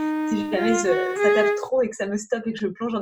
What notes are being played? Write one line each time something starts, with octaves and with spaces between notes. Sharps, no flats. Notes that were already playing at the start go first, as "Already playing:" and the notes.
Already playing: D#4
F4
F#4
G#4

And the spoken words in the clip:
si, jamais ça tape trop et que ça me stoppe et que je plonge en